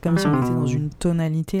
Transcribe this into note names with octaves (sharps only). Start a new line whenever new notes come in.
E3
G3
D3
C3
B2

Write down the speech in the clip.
comme si on était dans une tonalité